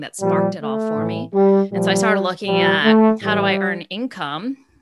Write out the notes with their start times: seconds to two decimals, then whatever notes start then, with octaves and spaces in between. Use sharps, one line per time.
0.21 A#2 F3 G3
0.59 A3
0.96 A2 E3
1.34 G3
1.72 A#2 F3 G3
2.46 A#2 F3 G3
2.84 A3
3.21 A2 E3 G3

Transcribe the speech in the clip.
that sparked it all for me. And so I started looking at how do I earn income